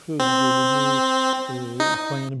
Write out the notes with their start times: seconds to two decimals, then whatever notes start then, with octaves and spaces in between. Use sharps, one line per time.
0.20 C4
1.80 D#4